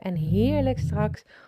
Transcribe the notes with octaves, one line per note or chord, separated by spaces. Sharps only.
D#3
G#1 G#2 F3
G3
F3
F1 F2 C3 D#3
D#3